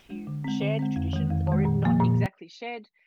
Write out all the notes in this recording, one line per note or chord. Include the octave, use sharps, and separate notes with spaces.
G#3 D4
D3
G#3 C4
D3
G#3 C4
F2
D#3 G#3
F2
D#3 G#3
A#2
F3 A#3
A#2